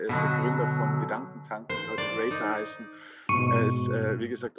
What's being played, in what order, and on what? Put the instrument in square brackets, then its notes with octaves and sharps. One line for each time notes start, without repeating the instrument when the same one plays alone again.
[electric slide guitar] B2 D3 F#3
[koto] C5
D5
D#4
[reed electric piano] G#2 B2 [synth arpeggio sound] C#6 D#7